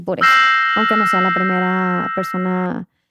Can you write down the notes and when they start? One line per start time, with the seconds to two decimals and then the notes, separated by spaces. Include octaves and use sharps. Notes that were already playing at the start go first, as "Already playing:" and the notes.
0.21 E6 F6 G6 A#6 C7 E7